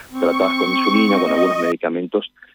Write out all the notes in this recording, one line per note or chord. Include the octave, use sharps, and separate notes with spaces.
C4 C#6
D#5